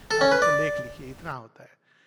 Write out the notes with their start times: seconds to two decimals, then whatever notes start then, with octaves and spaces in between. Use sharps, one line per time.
0.11 A4
0.21 C#4
0.32 B4
0.42 D5